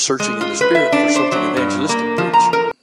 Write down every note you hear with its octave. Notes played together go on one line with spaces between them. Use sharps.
G#3
F4
B4
E5
D4
C5
F#3
G2
A#3
F3
A#5
A#4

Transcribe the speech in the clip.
searching in the spirit for something evangelistic preach.